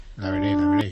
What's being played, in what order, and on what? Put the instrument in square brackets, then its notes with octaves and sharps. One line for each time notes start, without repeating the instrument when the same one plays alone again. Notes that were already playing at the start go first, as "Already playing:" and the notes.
[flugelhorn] D4